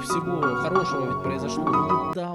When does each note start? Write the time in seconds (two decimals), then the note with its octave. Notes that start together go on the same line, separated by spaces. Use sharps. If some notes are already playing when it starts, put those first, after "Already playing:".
Already playing: C#2 B3 C#6 F6
0.10 F#3 B5 D#6
0.26 C#3
0.42 B3 C#6 F6
0.59 C#2
0.75 F#3 C#6 F6
0.91 C#3
1.07 F#2
1.24 F#2
1.41 A#3
1.57 D#3
1.67 C#6
1.73 F#2 B5 D#6
1.89 B5 D#6